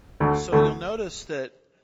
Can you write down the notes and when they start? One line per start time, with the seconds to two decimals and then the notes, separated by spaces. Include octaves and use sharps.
0.20 D2 D3 A3
0.52 D2 D3 A3